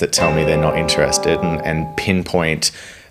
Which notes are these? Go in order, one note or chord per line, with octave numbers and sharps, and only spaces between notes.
D2 G3 G#3 C4 C5 G#5 E7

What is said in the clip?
that tell me they're not interested and, and pinpoint